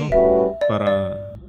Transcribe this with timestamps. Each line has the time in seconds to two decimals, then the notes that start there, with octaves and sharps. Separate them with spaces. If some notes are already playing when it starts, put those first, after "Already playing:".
0.11 A2 G3 C#4 F#4 B4 E5
0.61 D5
0.87 D5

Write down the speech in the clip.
1 para